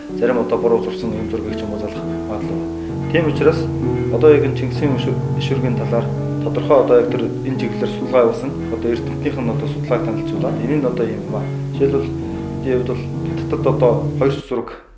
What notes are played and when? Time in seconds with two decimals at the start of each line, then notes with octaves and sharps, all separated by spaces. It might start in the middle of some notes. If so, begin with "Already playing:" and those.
Already playing: D4
0.09 F#3
0.55 F#3
1.02 E2
1.49 A3
1.95 E2
2.42 E2
2.89 F#1
3.35 E2
3.82 B2
4.29 B2
4.75 F#1
5.22 F#1
5.69 G#3
6.15 D4
6.61 D4
7.08 B2
7.55 G#3
8.01 B3
8.48 E2
8.95 C#3
9.42 D3
9.88 E4
10.35 G#1
10.81 F#3
11.27 C#3
11.75 E2
12.22 F#1
12.67 F#1
13.14 E2
13.60 D3